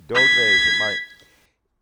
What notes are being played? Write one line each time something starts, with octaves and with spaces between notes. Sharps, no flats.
G#6 B6